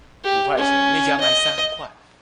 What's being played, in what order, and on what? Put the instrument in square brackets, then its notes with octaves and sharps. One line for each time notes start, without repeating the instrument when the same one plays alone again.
[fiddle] G4
C#4
D#5